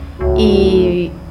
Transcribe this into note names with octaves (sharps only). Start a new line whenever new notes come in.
C#2 A2 F#4